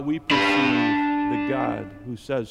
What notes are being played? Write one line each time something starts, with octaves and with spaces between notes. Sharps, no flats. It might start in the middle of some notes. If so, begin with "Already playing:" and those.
D4 B5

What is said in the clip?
we perceive the God who says